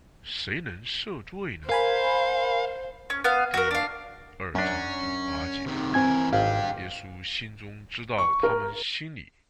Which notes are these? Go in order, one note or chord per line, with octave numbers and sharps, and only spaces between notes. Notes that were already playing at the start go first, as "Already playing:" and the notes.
A#4 C5 F5 G#5 B5
C#4
B3 F5
F#4 A#4
D4 F5
F#2 C#4 D4
C3 D#3
E3 C4 A#4 G#5 G#6
G#1 D4 G4 F5
C#6
A#4